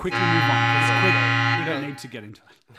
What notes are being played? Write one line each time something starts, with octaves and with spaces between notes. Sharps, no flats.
A#2 C#4 G#5